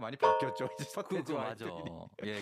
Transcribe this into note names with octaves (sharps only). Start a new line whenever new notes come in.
A4 C5 D#5 A#5 C#6